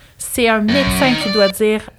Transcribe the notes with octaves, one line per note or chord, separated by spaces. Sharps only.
F#2
D#3
D5